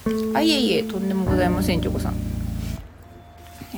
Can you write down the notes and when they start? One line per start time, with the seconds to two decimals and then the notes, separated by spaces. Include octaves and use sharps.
0.06 A3
1.27 A1 E2 F#3 D4